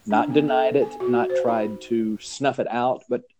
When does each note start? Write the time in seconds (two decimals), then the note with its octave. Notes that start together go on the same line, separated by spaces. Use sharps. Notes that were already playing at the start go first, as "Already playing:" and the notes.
0.11 D4
0.30 B3
0.48 A4
0.82 G#5
1.00 F#4
1.30 C5
1.48 D#4